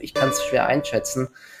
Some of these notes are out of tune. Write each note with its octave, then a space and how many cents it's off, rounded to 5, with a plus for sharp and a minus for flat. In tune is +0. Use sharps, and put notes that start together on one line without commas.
B4 +20 D5 -25